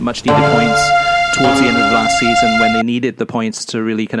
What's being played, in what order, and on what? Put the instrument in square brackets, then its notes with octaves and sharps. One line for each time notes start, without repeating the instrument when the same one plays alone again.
[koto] D3 [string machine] F5
[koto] C#3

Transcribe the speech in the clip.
much needed points towards the end of the last season when they needed the points to really kind